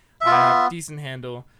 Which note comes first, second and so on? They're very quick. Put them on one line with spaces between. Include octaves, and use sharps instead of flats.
E5 F4 B3